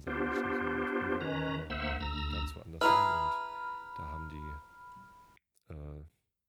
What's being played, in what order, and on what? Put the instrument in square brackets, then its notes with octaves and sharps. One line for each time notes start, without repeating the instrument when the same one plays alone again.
[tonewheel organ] B3 D4 F4 G4 C5
D#3 C#4 B4 A#5
D2 A#3 C5 E5 F#5 E6
D2 A#5 E6
[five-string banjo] E4 G#4 [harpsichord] B4 A#5 [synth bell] B5 F6